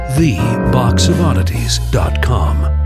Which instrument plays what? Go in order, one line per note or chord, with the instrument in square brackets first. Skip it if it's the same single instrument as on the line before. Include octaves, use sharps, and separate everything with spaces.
[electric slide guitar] F#2 A#2 F#3 G3 D#4